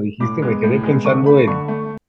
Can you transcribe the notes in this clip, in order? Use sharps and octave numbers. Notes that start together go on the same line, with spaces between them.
A2 D6
G#3 B3
A2
G#3 B3
D3 C#6
A3 B5
D3 C#6
A3